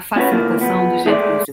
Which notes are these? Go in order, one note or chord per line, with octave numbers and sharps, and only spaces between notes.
C#4 F4 F#4 A4 B4 C#5
D2 A2 A#3 F4
F3 B3
G#3 A3 C#4 F#4 C5 D5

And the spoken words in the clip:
facilitação do jeito que você